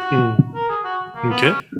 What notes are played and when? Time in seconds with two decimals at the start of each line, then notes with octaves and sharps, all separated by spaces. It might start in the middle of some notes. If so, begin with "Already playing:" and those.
Already playing: F#4
0.55 A#4
0.69 G#4
0.84 F#4
1.15 A#3
1.30 B3
1.44 C#4